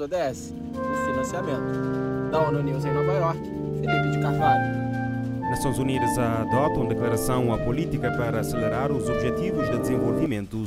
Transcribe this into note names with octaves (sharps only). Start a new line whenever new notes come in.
F2 D#3 A#3
C5
C3 D#3 G3
D2 D3 F3 A#4
A4
D2 D3 G3
F5
A#2 F3 C4 G5
G5
F2 D#3 A#3 D4 A5
A5
A2 F3 A3 C4 A5
D5
D#2 D3 G3 D#5
F5
D#2 D#3 A3 D#5
D5
C2 C3 D#3 G3 D4 D#5